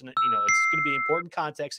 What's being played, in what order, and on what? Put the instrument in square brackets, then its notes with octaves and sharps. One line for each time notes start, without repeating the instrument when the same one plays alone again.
[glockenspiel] E6
C7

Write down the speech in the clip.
And, you know, it's going to be important context.